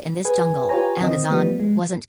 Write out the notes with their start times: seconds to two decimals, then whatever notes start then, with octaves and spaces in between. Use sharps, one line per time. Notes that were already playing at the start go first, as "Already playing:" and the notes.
0.25 G#4 B4 G#5
0.69 F4 G4 B4 C#5 G#5 A#5
1.01 D#3 C4 D#5
1.30 F3 G3 A3 B3
1.60 G#3